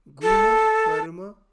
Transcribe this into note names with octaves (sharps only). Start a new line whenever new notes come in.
A4